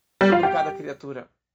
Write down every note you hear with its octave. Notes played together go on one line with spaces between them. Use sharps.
G3
F4
G4